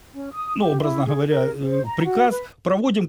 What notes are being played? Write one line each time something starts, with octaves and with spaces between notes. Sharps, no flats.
C#4
D#6
G4
E4
G#4
A#4
C5
A#5
F#4
B4